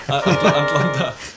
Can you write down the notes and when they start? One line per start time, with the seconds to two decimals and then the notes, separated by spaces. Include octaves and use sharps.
0.22 G#3 C4 A#4 D5